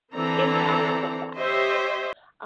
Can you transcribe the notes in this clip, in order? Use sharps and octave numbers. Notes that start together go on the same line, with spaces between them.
D3 E3 C4 A4 D5 A#5
G4 C5 C#5 D#5 E5